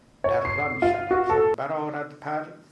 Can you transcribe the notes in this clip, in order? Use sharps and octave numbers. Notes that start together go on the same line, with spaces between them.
C#5
C7
F4
F#4
A4